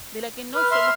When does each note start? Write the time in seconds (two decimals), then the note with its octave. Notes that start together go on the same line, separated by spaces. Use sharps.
0.55 B4 F6
0.71 E5 C6 F6